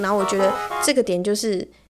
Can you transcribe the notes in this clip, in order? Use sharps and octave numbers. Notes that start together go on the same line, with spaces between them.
F#4 A#4 D5 E5
C4 G#4 A4 B4
G#4 D#5 F#5 E6
F4 F#4 G#4 D#5 F5 C#6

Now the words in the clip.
然后我觉得这个点就是。